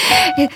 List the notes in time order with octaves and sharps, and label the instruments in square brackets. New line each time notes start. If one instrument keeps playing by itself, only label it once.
[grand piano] F#5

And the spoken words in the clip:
はい。